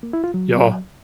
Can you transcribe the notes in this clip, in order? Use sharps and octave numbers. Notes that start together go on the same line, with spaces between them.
A#3
E4
F4
F#3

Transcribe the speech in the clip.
Ja,